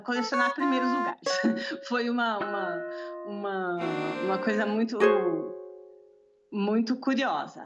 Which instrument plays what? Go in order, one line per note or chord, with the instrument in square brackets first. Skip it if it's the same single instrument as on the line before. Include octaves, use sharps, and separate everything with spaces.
[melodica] A4
C#5
F4
[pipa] C#5 F#5
[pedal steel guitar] F4 D#5 E6 F#6
[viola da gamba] A#3 C4 D4 [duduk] F#4
[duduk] C5
[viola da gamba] B3
[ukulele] F#4 G#4 C5 C#5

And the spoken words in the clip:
colecionar primeiros lugares. Foi uma, uma, uma, uma coisa muito muito curiosa.